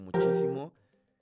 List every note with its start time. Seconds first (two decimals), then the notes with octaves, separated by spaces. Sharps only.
0.14 F3 G4 A#4